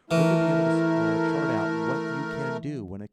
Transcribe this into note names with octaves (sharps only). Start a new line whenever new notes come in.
E3 A3 E4 A#4